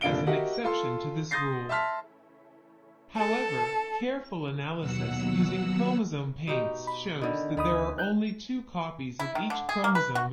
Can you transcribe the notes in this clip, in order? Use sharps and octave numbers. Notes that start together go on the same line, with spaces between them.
F1 A#2 D4 F5 D7 G7
F#4 G4 A#4 D#5 E5 F#5
F4 A4 C6
C6 D#6 G6 A6 A#6 C7
E5 A5 C6 F6 B6
A4
D#2 B2 F#3 F#5 E6
B2 D#4 G4
B5
D3 D#3
D2 D#3 B5 D#6
F#6 G6
E4
D#3
D3
G#4
A#3
B4
F#4